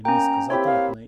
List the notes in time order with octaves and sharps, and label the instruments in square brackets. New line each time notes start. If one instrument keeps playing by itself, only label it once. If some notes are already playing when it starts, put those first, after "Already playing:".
[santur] A#3 [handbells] C#4 G5 [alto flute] A#5
[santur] C4 E4 G4 [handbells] C#5
[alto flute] F5